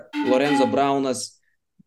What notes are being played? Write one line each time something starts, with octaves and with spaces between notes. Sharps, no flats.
D4
C#4
C#4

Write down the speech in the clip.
Lorenzo Braunas